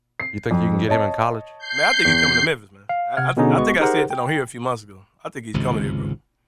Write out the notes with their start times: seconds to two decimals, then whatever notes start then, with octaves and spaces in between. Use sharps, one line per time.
0.20 C7
0.51 F2
0.89 C#5 D#5 A5
1.58 G6 C7
2.05 E2
2.89 F5
3.17 C3 F#5 F6 G#6
3.37 B2 D3 B3 C#4 D#4 G#4
3.57 C#2 G#3 B3 F#4 C#6
3.80 D#4 G4 G#4 A#4 C5 F#5
4.10 G5
5.54 G#1 C#2 C3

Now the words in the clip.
You think you can get him in college? Man, I think he's coming to Memphis, man. I, I, th- I think I said that on here a few months ago. I think he's coming here, bro.